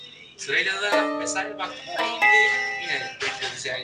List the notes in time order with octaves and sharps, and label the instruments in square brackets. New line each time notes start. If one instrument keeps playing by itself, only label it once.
[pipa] D4 A4 D#5
A#3 E4
[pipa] G#4 [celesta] B6 C7 E7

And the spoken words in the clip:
trailerlarına vesaire baktığımda iyi bir gerilim yine bekliyoruz yani.